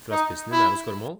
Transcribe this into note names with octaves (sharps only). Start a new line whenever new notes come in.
D#4
E4